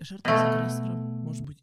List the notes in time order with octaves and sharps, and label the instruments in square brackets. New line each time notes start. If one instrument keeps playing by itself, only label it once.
[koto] B2 A3